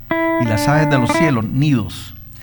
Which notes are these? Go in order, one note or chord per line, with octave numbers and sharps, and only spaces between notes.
E4
D4
D4
E4